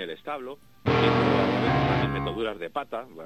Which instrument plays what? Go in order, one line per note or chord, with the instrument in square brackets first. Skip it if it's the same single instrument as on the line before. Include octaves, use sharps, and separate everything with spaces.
[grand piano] E1 [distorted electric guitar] G2 B2
[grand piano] C#2